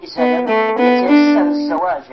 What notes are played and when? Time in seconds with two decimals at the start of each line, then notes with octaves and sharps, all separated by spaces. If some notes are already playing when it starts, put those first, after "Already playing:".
0.18 B3
0.48 A3
0.78 B3
1.08 D4